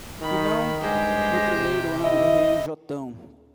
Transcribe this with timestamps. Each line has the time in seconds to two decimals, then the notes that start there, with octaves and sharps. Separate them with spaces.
0.22 D#3 B5
0.81 G2 G#3 G4 C5
1.53 C3
2.04 E4 D#5